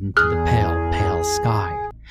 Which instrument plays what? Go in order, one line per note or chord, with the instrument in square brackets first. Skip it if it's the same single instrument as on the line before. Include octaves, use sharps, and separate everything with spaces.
[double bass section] E2 [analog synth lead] G#4 [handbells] F6 F#6